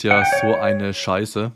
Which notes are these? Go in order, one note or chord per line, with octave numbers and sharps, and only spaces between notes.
F#5
G5
C#5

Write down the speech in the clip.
ja, so eine Scheiße.